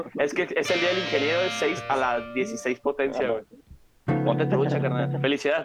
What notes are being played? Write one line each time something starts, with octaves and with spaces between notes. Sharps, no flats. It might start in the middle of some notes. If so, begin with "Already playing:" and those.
D5 F5
C#3 F3 A3 B3 D#4